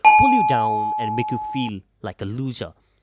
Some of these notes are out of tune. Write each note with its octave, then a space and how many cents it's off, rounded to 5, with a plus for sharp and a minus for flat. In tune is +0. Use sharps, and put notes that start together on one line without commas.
G#5 +45